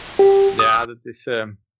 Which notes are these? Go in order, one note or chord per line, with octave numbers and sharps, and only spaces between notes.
G4
D#6